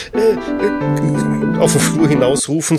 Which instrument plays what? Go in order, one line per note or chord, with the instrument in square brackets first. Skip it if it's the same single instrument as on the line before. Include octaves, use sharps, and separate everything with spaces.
[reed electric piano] B3 [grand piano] F#4 A4
[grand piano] E4 G4
[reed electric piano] D4
[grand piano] G4 B4
[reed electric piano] D3 [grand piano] A4 C5
[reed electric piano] A3 [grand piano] G4 B4
[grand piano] B4
[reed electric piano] E3
[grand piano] A4
E4 G4
[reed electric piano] B3 [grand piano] D4
[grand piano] D4 F#4
[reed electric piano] B3 [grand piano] D4 F#4